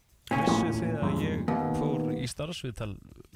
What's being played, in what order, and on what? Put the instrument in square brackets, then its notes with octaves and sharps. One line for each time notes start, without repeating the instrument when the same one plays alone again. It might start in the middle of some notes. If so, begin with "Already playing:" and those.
[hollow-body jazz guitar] A#2 C#4
[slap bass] D#2 A2
E2 G2 G#3
[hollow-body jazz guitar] D#2 [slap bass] A#3 B3